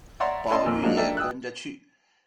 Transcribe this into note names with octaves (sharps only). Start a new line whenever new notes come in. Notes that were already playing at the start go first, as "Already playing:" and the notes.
C#5 D5 E5 F#5 A#5 C6
C#4 A4 D5 D#5 A5 C6
F2 A#2 A#4 G#5 E6
F3 F#3 G#3 A#3 D4 D#4
D4 A4 A#4 D5 E5 G5
G5 D#6 E6 F#6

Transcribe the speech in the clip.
宝玉也跟着去。